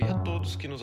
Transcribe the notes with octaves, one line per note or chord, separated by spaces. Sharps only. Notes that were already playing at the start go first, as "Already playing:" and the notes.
A2
F#3
F#2